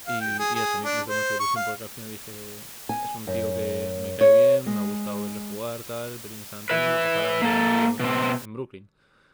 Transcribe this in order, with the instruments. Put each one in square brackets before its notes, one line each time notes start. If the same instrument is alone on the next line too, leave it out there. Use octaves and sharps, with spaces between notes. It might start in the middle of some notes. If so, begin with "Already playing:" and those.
[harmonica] F5
G5
G#4
G#4
D4
C5
C#6
F5
[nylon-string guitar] G#5
F#2
C#5
G#3
[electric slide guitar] B4 E5
A#3 A4
B2 C4